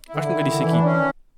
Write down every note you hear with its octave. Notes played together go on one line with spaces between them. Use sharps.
E4
D3
D3
D#3
D3
E3 E4
D4
C#4
D#3